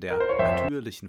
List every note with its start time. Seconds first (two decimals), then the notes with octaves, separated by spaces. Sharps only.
0.10 A#4
0.20 C5
0.29 C#5
0.39 F2 C5 E5